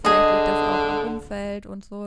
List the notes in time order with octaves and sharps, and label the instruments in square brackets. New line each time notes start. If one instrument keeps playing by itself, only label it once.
[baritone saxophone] D3 [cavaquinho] G#4 D#5